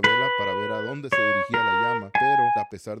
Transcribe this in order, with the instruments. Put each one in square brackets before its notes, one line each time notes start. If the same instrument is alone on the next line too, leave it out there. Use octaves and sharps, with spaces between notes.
[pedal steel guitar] B4
C#5
A#4
G#5